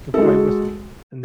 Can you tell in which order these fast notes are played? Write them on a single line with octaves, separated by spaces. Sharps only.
A4 G#3 F#4